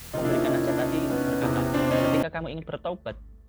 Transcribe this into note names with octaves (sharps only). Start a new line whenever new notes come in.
C3 F3 A#3 D#4 F4
D4 E4
C#4 D#4
D4 E4
D4
C#4 D#4
B3 C#4
E2 C3 E3
C4 D4
C#4 D#4